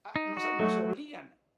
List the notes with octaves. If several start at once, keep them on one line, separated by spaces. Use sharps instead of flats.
D#4
F#4
F#3 A3